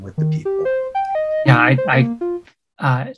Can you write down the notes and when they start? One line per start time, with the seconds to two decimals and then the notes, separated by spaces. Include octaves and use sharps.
0.18 D#3
0.45 G4
0.65 C5
0.95 G5
1.15 D#5
1.46 D#4
1.78 C5
1.93 A#3
2.21 F4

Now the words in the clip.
with the people. Yeah, I, I uh,